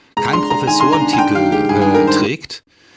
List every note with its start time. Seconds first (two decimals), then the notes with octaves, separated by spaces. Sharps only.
0.17 G#3 A#5
0.33 D4 C6
0.50 D4 A#5
0.67 D#3 G#5
0.80 D4 C6
0.93 A#5
1.01 D4
1.13 G#5
1.18 D4 G5
1.35 D#3 F5
1.52 G#3 G4
1.69 G2 G#4
1.82 D4 G#4
1.94 A#4
2.03 D#3 C5